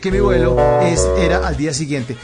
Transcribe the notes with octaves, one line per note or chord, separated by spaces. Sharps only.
G#1 B2
D3
C2 F#2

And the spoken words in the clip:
que mi vuelo es, era al día siguiente.